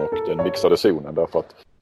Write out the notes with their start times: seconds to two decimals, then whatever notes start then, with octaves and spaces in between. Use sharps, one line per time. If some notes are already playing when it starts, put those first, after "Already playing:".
Already playing: A#4
0.12 A4
0.39 C#5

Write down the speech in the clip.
och den mixade zonen därför att